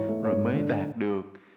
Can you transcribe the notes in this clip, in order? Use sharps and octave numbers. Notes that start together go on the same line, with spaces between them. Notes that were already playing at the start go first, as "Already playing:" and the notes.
Already playing: G#2 E3 C#5
A3
C#5
G#2
D3